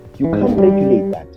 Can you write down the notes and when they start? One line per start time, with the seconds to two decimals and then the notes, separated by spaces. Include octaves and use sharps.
0.24 E3
0.33 G#2
0.41 G3
0.50 G2
0.58 G3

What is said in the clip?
you can't regulate that.